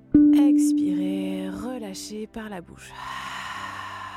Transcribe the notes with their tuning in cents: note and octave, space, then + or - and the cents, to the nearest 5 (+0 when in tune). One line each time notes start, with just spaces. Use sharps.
D4 +5